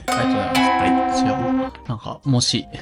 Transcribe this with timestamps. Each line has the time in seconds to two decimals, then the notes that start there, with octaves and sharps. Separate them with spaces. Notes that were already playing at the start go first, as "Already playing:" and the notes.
0.08 C4 D#5 F#5
0.55 E4 F#4 G#5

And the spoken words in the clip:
ありがとうございます。はい。じゃあ、なんか、もし、